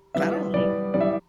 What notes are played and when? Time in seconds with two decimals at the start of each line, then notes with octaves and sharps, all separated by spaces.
0.15 E3 G3 B3 E5
0.54 E3 G3 B3 D5
0.94 E3 G3 B3 D5
1.01 E5